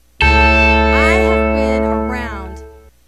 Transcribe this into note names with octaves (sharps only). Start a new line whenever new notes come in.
C#2 A2 A4 G6